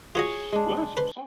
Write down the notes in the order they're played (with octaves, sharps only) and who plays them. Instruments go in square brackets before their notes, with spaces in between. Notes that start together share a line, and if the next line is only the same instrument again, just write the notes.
[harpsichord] F4 F#4 D#5 [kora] G#4 C#5
[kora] G#3 D4
[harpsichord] B4 C5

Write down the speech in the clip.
ouais, c'est pour ça.